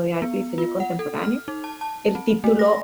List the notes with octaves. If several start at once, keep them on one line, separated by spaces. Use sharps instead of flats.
B3
F4
F#5
A4
F6
D#4
A5
A5
C4
A3
A#6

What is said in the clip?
de Arte y Diseño Contemporáneo. El título